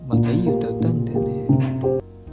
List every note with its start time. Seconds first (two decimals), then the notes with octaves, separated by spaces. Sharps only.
0.12 A#2
0.46 A#3 G4
0.80 A#2
1.14 A#3 G4
1.49 C3
1.83 G4 C5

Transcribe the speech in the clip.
またいい歌歌うんだよね。